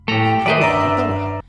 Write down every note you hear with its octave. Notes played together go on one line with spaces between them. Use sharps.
A2 A3 G4 A4 A#5
F#2 D#3 B4 C5 D5 D#5
G2 D5 E5 A#5 D6